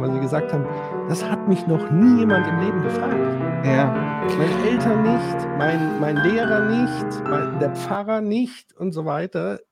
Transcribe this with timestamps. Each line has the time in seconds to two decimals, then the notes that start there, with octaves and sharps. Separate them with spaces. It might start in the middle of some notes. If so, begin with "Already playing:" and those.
Already playing: E3
0.08 G3
0.36 B3
0.64 D3
0.91 F#3
1.19 A3
1.46 F3
1.74 G#3
2.02 G#2
2.29 D3 G6
2.58 F#3
2.84 A#3
3.12 C3
3.40 E3
3.67 A3
3.95 D3
4.22 F#3
4.50 D#2
4.77 C#3
5.05 F3
5.33 A#3
5.60 D#3 G6
5.88 G#3
6.16 D#2 G6
6.43 C3 F#6
6.71 D#3
6.99 G#3
7.25 C3 E6
7.53 F3